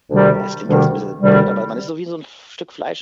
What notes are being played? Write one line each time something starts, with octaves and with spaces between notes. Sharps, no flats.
D2 C3 D#3 G3
D2 C3 D#3 G3
D2 C3 D#3 G3